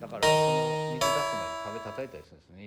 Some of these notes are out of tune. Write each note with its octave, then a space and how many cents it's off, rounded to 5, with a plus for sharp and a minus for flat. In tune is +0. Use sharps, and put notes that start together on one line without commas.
D#3 +0 D#4 +0 A#4 +0
E4 +0 C#5 +30